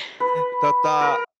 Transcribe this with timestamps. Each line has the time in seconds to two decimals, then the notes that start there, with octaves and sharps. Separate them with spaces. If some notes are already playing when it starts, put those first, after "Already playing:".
0.20 B4
1.01 A#4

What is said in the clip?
tota,